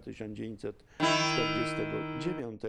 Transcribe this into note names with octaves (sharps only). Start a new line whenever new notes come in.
D#3 E4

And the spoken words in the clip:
1949